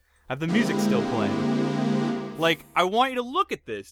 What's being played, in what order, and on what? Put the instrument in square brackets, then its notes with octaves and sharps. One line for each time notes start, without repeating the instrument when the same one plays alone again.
[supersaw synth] D3 G#3 A#3 C4 E4 G4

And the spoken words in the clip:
I have the music still playing. Like, I want you to look at this.